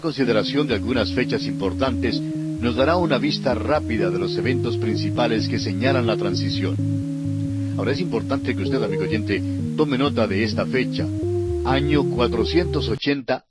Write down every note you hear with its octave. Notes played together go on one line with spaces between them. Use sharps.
D#3 C4
D#3
F2 C#4
F2
D#3
D#3
F2
F2
D#3 D#4
D#3
F2
F2
D#3 G#3
D#3
F2 D#4
F2
D#3 F4
D#3
G#2
G#2
D#3 D#4
D#3
G#2 C#4
G#2
D#3 F4
D#3
G#2 C#4
G#2
D#3 C#4
D#3
G#2
G#2
D#3
D#3
G2
G2
D#3 G#4
D#3 A#4
G2 D#4
G2 C#4
D#3 A#3
D#3
G2 A#3
G2 G#3
D#3 A#3
D#3 C4
G2 D#4
G2 F4
D#2
C#3
F3
D#2
D#2 G4
C#3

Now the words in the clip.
consideración de algunas fechas importantes nos dará una vista rápida de los eventos principales que señalan la transición. Ahora es importante que usted, amigo oyente, tome nota de esta fecha, año 480